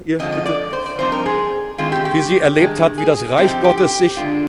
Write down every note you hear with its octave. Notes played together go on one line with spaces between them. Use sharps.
F2 D3 F3 G#3 D#5
D#5
D5
C5
D5
G2 F3 C4 D#4 C5
A#4
G#4
D#3 G#3 C4 F4
G4
G4
G2 D#3 G#3
G#4
C3 F3 C4 D#4 G4
G4
G4
G4
D3 G#3 D4 F4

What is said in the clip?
ihr bitte, wie sie erlebt hat, wie das Reich Gottes sich